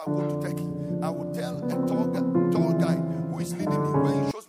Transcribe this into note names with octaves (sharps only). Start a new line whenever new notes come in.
D3 F3 D4
F2
F2
C#3
F3
F2
F2
C#3
B3
F3 C4
C4
F2 B3
F2 C4
C#3 F3 F4
E3 F3 E4
F2
F2
C#3
F3
G2 D#4
D3 D4
G2
C#3 C#4
D3